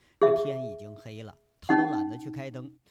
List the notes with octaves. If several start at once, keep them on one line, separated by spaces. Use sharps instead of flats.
G#4 E5
C#4 D#4 F#5